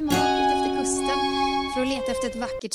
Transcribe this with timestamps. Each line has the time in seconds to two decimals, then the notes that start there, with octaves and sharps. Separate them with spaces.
0.10 C#4 F#4 D#5 G#5
0.97 G#5 C#6
1.89 C5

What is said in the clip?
mak ut efter kusten för att leta efter ett vackert